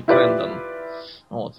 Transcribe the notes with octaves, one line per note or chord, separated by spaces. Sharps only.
E4 F4 G4 B4 D5